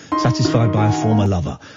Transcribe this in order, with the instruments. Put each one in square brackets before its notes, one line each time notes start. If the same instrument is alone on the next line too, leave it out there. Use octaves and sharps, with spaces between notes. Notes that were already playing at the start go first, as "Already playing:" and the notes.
[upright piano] D#4 C6
D#3
D#3 G#5
F#5
F5
A#3